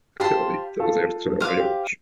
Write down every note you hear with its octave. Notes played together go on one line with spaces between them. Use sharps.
F4 G4 C5 A5 C6
F4 A4
C5 F5 D6
G4